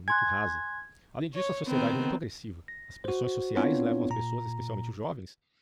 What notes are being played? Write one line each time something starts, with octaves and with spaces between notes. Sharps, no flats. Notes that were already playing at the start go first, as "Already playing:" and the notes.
G#5 C6 F#6 G#6
C#5
D#3 B3 C4
A#6
F#4 C5
B3 C4 D4 E4 F4 C#5
A#2 A#5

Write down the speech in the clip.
muito rasa. Além disso, a sociedade é muito agressiva. As pressões sociais levam as pessoas, especialmente os jovens,